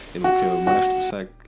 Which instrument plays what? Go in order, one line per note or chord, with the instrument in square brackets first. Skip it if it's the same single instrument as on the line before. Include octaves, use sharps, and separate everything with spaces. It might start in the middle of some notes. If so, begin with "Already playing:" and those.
[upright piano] F#4
F#4